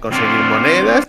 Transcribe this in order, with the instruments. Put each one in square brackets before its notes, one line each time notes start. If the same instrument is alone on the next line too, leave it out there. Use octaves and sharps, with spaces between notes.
[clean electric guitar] C4 D4 F4 F#4 C5 D5